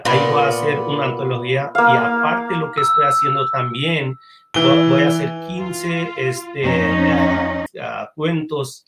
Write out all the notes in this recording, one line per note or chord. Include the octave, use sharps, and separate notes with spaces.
A#2 B3
A#3 F5
E6
E3 G7
F4
F2 C#4 D#4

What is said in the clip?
ahí va a ser una antología. Y aparte lo que estoy haciendo también, voy a hacer 15 este, cuentos